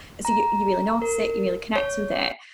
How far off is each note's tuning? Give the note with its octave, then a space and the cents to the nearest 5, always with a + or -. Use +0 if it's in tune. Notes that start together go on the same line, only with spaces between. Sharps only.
A#5 +10
A#4 -20
C#5 +15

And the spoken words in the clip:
So you, you really notice it, you really connect with it.